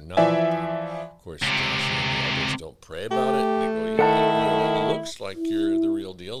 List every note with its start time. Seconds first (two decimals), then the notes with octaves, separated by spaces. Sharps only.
0.17 E3 F3 D5 E5 G#5
1.42 C#2 C3
3.11 A3 G4
3.99 D#3 E4 A4 F#5 A5
5.35 E4